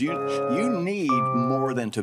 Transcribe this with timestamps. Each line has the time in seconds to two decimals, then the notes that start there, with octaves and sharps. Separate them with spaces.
0.07 G#2 C#3 D#6
1.09 C3 D6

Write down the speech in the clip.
you you need more than to